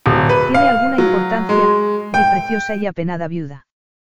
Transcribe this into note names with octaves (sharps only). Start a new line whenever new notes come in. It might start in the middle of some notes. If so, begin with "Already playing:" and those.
D1
B4
F5
F#3
G#3
G5